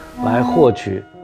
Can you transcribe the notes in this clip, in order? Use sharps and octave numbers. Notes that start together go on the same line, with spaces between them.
B3